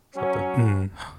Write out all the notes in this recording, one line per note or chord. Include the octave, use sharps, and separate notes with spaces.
F#3 C#4